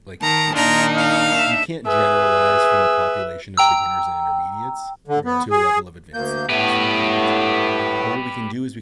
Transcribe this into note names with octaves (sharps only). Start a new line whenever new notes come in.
D#3 A5 A#5
A#2 D#3 D4 D#4 F4 A#4 A#5
F5
E5
G#4 B4 E5
G5 A#5 E6
D3
B3
G#4
D2 A#3 G6
A2 A3 B3 G4 B4